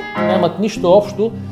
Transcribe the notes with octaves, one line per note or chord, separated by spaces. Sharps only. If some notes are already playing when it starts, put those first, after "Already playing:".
Already playing: G#4
G#2 F3 G#3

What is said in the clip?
нямат нищо общо